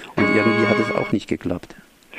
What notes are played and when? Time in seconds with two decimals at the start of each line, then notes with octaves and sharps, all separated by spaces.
0.17 G#3 C#6